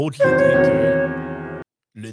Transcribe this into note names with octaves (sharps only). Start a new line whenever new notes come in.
C#5
E2 C3 D#3 F#3 C5
C#5
E2 C3 D#3 F#3